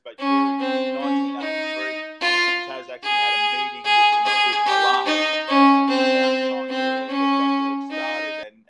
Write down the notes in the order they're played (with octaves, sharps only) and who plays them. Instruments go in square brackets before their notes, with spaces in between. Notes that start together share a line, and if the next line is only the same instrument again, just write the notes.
[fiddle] C#4
C4
C#4
D#4
F4
G#4
G#4
G#4
G4
D#4
C#4
C4
C4
C#4
D#4